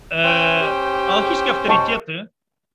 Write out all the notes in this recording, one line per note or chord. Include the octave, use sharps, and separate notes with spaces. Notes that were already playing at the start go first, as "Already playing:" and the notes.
C#4 C5 G5 G#5
G4 G5
D#5 A5 C#6